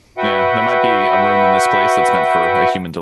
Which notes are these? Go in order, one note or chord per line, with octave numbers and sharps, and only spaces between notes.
F#4 B4 E5 F#5 G5